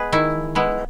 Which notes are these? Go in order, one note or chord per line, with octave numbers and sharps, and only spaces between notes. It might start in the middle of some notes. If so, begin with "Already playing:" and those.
Already playing: G#3 B3 G#4 B4
D#3 E4
G#3 B3 E4